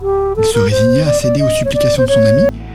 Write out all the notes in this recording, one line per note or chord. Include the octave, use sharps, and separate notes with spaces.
G4
A4
A#4
C5
D5
D5
D#5
C#5
D5
C5
C#5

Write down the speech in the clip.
Il se résigna à céder aux supplications de son ami